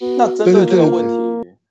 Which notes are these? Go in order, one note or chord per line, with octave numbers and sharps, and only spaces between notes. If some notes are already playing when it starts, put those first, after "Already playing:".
Already playing: B3 F#4
A#3 F4